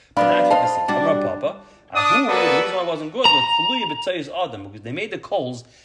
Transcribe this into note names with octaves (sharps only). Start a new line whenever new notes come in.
F#3 B3 D4 F5 B5
C5 D#5 F5 A5
G3 D4 F#4
D4 D#6
A#3 B3 F#4 A4 B4 D5
A#5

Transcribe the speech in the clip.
but that's what this is. Amar Papa. Ahu. The reason why it wasn't good was Taluya B'Tzayis Adam because they made the coals